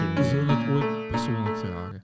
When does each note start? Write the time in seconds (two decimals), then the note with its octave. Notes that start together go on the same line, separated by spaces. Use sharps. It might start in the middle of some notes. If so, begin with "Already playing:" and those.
Already playing: E3
0.17 C#4
0.49 A#2
0.81 A3
1.14 A#2
1.46 A3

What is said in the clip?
we zullen het ooit persoonlijk vragen.